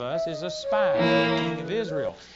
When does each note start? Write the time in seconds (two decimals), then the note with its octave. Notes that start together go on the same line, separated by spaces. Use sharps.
0.10 E5
0.31 D#5
0.63 C#5
0.94 E3 A#3 E4
1.57 B4
1.77 B4
1.88 C#5